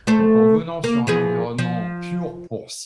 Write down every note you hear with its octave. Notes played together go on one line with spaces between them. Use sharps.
A3 A4 C5
A#3
E3 F3 G#4
F3